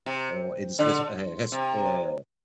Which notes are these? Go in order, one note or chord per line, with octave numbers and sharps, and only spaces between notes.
C3
D3
C3